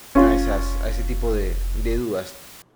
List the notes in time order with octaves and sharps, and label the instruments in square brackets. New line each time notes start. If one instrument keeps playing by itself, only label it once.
[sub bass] F1 [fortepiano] C#4 F4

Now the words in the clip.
a, esas, a ese tipo de dudas.